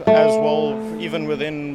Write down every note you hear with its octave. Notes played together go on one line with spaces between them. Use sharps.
A3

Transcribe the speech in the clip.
as well, even within